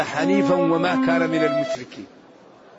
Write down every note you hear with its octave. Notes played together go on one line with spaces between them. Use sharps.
C#4
C4
E5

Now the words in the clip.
حنيفا وما كان من المشركين.